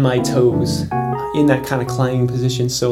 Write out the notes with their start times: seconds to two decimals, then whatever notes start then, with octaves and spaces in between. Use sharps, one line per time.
0.18 D3 A#3 C4 E4
0.50 F#2 C#3 E3 A3 D4
0.91 C3 A#3 F#4 F#5 G#5
1.13 G#4 A#5
1.87 B2 F#4